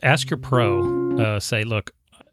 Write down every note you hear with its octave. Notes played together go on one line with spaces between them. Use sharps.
C3
F4
C#4
C#4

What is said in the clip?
Ask your pro. Uh, say, look,